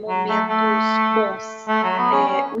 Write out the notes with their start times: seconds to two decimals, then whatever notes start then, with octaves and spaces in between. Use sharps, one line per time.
0.08 F#3
0.29 A3
0.49 A3
1.68 A3
1.83 F#3
1.98 B3
2.12 C#4
2.28 C#4